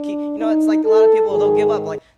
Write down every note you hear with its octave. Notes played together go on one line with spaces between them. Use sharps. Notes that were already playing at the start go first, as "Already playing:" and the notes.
Already playing: D4
D#4
A4
G#2 D#3 G#4